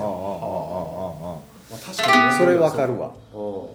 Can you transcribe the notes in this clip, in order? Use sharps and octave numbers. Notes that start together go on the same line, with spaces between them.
A3 B3 F4 G4